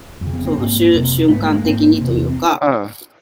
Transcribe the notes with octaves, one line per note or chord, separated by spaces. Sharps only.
F2
C#3
B3 C#4
A#3 C4
G#2 A#3 C4
F2 C3
G#2 A3 B3
G#3 A#3
G#3 A#3
G#2 A#3 C4
E2 C3
C4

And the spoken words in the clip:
その瞬瞬間的にというか、